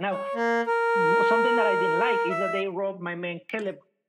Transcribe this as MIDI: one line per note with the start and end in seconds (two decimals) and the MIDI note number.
0.11 0.34 73
0.34 0.61 58
0.66 2.28 70
2.30 2.59 76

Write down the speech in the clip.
Now, something that I didn't like is that they robbed my man Caleb,